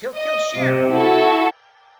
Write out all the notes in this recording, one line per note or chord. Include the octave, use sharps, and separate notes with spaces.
D#5
C3
E4 F#4 A4